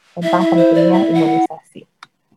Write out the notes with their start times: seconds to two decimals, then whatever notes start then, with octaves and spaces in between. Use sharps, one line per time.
0.23 E4 E5
0.40 E5
0.57 C5
0.74 D5
0.92 E5
1.15 F#5